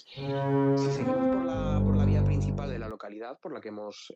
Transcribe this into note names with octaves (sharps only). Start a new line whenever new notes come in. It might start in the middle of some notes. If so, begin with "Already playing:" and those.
C#3
C4
G1